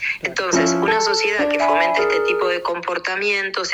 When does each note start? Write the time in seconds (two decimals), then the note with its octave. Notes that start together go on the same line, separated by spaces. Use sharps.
0.53 F3 C#4 E4
0.88 A4
1.39 D4
1.60 E5 G#5 B5
1.99 G#4 A#4